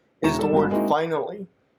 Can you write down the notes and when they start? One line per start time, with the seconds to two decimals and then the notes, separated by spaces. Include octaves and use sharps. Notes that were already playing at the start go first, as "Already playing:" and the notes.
0.24 E1 E4 A#5 C#6 E7
0.39 G3 A4
0.53 G1 G#3 F#4 B5
0.71 G#3 A#3 C4 D#4 E4 F#4